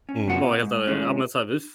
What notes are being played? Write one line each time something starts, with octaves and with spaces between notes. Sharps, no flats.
C#4
C3 A3 B3 F4 C#5 F#5
G#2
D#3 F3 G#3 C#4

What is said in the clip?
Mm. Bara helt ärligt, ja, men så här, vi